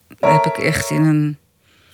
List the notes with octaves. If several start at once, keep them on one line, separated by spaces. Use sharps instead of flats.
A4 A#4 C#5 E5 A#5